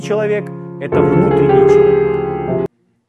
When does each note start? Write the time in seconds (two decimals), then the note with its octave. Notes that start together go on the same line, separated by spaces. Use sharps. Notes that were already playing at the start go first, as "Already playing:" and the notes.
Already playing: C#3 F3
0.92 D2 C#3 F3 A4
1.12 A4
1.31 G#4
1.49 G4
1.69 G#4
2.48 C3 F3